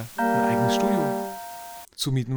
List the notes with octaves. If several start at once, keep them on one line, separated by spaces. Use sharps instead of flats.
G3 A#3 F5 A#5 G6